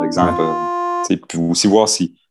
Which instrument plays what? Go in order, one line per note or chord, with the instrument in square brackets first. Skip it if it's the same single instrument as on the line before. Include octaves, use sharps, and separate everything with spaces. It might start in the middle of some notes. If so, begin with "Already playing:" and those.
Already playing: [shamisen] D4
[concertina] F4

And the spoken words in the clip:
Exemple, euh, puis aussi voir si.